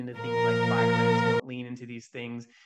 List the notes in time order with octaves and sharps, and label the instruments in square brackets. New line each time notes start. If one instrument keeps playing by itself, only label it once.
[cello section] A#2 F3 A#4